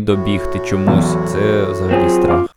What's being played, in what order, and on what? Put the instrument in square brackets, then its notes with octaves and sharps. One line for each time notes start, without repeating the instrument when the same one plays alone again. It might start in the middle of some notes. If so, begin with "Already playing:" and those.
[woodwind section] A2 F#4
[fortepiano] B1 E2
[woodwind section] F#3 [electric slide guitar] C4 G#4 [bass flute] F4
[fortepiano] F5 D6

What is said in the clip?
добігти чомусь. Це взагалі страх.